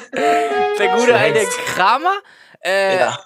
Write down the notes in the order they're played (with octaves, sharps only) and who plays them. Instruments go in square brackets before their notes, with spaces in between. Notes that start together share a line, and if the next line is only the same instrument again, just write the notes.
[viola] A4 [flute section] F5
[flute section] F5
F5
[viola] G#4 [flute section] F#5
[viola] A#4 [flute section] F#5
[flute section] C#5
C5
D5
[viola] B4
[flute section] C5